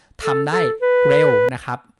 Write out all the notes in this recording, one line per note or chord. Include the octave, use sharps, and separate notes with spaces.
A4
A4
B4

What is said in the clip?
ทำได้เร็วนะครับ